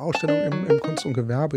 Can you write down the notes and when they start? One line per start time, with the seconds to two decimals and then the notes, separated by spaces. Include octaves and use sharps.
0.15 A5
0.28 D4
0.52 F#3
0.70 A#4
0.84 D#4
0.97 F#5